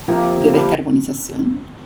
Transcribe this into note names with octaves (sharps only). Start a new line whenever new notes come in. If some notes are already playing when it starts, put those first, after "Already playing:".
C3 F3 A#3 G4
G3 D4 G4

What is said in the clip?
de descarbonización,